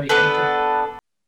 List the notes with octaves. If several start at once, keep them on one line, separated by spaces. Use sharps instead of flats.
B3 D4 A4 B4